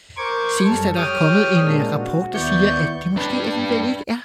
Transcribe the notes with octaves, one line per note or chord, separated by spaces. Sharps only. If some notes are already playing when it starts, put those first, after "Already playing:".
A#4 C5 C#6 D6 G#6
F#2 G3 A4
G4 C#5 G5 D#6 F6
A#2 G#3 A#3 C4 D4
F#4
D#2 B3 E4 D5 C#6 G6
D4 B4